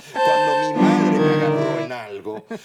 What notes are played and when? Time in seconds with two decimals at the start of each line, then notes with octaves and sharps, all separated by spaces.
0.16 C5 A5 G6
0.75 E3 F3 G3 B3 D4 F4
1.16 D3 D#3 G#6
1.51 E4 D5